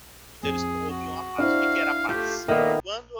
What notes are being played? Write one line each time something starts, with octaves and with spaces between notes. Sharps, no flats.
F2 G#4
F#4
D4 E4 C5 F5
A3 F4 G4
A#2 D#3 A#3 B3 A4 E5